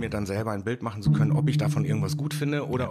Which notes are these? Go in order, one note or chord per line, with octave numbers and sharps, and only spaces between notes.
D3 D#3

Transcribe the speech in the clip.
mir dann selber ein Bild machen zu können, ob ich davon irgendwas gut finde oder ja.